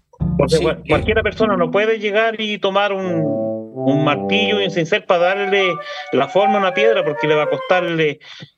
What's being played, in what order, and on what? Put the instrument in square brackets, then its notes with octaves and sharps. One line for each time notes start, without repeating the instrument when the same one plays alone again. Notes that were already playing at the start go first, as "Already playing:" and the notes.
[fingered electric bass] C#2 D3 F3
G1 D#2
B3
[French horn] A2
C3
G2
[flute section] F#5
D6
D5
F#5
G5
C#5
D5
A#4
C5
C6
C#5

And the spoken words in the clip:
Porque eh, cualquiera persona no puede llegar y tomar un, un martillo y un cincel para darle la forma a una piedra, porque le va a costarle